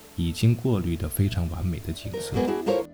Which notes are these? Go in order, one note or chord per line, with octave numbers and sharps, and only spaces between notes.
D2 A#4
F#3 G#3 A#3 B3 G#4
D4 E4 F#4 G#4
E4 F4 A4 A#4 C5 C#5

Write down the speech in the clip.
已经过滤的非常完美的景色。